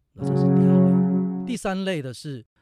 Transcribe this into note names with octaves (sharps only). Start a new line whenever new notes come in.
C#3 F#3